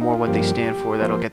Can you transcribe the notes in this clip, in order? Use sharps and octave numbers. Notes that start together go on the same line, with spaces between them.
D#4
F4
G2 F3 A#3 G4
F3 A#3 C5